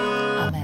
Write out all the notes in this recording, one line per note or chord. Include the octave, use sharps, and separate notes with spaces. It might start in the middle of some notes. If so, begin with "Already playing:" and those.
Already playing: C#3 G#3 B3